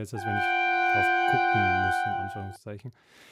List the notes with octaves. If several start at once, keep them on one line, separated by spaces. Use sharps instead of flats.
F4 F#5 G5